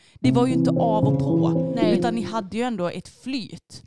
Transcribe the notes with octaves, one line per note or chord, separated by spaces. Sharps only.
C3
E3
C4
C#3
E3
C4
F3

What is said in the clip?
Det var ju inte av och på. Nej. Utan ni hade ju ändå ett flyt.